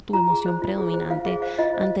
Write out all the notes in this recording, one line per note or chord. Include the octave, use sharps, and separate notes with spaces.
F4 A#5
G#4
C5
F4
G#4
C5
F4 F5
G#4 F5
C5 F5
F4 D#5
C5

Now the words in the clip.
tu emoción predominante ante